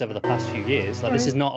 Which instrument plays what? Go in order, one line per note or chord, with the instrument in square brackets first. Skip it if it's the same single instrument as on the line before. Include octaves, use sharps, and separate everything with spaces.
[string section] G2 D3 [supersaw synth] B2 [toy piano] E4 F#4 C#5